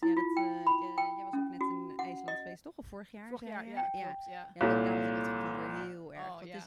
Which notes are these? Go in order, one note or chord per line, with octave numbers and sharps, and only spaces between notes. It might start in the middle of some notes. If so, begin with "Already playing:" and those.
E4
F4
G5
B5
G5
C#4
F#4
F#5
D#5
G5
C2 A#2 A4 C#5 F5